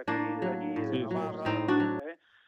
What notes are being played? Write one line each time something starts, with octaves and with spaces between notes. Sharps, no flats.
A2 A#3 D4
F#3
A2
F#3
A2 C4 D#4
D4 F#4
F#3